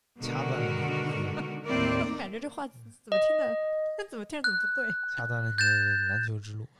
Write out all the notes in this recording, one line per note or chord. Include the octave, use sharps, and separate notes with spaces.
B2 D3 D#3 G#3 F#4 A#4
D#2 A2 C4 E4 A#4 D5
D#5
F#6
G6 A6 E7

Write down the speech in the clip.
掐断了你的那个，我怎么感觉这话怎么听着怎么听着怎么不对？掐断了你的篮球之路？